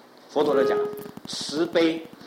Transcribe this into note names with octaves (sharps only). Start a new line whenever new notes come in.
G#4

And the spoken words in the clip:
佛陀就讲：“慈悲